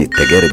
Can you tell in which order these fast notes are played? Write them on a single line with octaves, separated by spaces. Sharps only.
A#6 F#6 F7